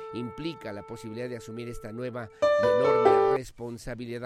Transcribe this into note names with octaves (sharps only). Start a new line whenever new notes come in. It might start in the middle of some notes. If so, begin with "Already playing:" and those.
Already playing: A4
D5
B4
A4
G4